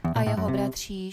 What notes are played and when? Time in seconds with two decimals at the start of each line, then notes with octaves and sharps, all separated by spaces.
0.04 E2
0.15 A#2
0.26 A2
0.37 F#2
0.48 C3